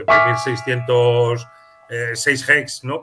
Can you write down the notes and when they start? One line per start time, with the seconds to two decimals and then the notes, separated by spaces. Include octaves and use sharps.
0.08 E5 G#5 C#6 D6 F6 B6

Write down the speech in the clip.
imprimir 600, 6 eh, hex, ¿no?